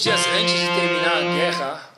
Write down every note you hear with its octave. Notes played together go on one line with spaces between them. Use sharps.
F4 C5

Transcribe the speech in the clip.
dias antes de terminar a guerra,